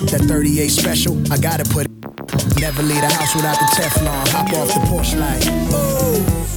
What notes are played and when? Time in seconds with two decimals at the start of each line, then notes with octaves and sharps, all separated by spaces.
0.21 C3 G#3 D4
1.60 A2 F4
2.95 A5
3.95 D#5
4.13 C#3
4.33 G#5
4.56 B3
4.69 G#5
4.98 A#2
5.12 D#4
5.46 E4
5.66 E3
5.96 D#3
6.12 F#3
6.28 E3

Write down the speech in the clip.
That 38 special, I gotta put it. Never leave the house without the Teflon. Hop off the porch like. Oh,